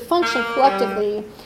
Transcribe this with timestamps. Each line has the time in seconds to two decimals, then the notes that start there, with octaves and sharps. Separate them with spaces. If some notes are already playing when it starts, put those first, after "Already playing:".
0.21 A#3
0.64 G3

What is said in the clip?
function collectively